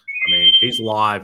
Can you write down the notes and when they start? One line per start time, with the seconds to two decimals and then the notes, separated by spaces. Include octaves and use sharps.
0.08 C#7
0.14 D#7
0.21 C7
0.27 G7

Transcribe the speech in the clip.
I mean, he's live.